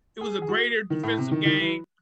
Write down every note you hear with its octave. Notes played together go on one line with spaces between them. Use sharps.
G#4
G#4
F#4
D#3
A2
C3
D#3
D#3
E3